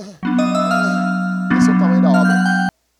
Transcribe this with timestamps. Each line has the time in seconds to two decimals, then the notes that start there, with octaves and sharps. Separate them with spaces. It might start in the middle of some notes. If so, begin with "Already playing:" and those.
0.23 F#3 B3 D4
0.38 D#5 D#6
0.55 E5 E6
0.71 F5 F6
1.50 F#3 B3 D4
2.14 F5 F6
2.25 G6
2.30 F#5 F#6
2.45 G5 G6